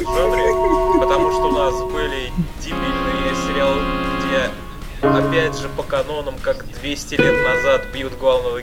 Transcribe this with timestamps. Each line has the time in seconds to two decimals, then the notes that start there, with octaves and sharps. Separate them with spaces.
0.06 F#4 E5 A#5 C#6
2.71 F3 G#3 C4 C#4
5.03 C#3 D#4 C6
7.19 B4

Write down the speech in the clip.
э, жанре, потому что у нас были дебильные сериалы, где опять же по канонам, как 200 лет назад бьют главного